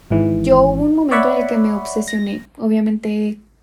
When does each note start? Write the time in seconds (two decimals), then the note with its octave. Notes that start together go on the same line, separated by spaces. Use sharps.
0.11 G#1 G#2 E3
1.11 C#5 D5 E5 F#5 B5 C#6
2.08 A#6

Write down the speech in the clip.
yo hubo un momento en el que me obsesioné, obviamente